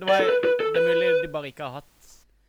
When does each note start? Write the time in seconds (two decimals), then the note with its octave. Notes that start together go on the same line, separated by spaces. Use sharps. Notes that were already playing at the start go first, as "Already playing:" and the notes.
0.09 D5
0.20 A4
0.29 B4
0.44 B4
0.60 A4
0.76 B4